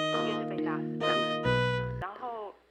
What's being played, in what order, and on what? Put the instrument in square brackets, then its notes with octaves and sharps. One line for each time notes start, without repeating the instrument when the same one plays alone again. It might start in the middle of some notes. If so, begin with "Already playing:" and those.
Already playing: [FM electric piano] D#3 [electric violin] D#5
[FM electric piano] A#3 F4
D#3
[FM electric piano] A#3 F4 [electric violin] D#5
[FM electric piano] B1 [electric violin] B4